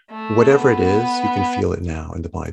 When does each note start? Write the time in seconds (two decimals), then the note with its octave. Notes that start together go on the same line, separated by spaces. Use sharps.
0.11 A3
0.51 B3